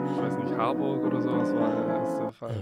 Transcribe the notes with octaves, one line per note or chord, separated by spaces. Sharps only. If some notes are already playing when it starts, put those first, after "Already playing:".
Already playing: C#3 F#3 B3 D4
C#3 F#3 B3 D4
F#3 B3 D#4
F#3 B3 D#4
F3 G#3 B3 D4
F3 G#3 B3 D4
F3 A3 C#4 E4
F3 A3 C#4 E4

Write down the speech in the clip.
Ich weiß nicht, Harburg oder sowas war ja erst der Fall.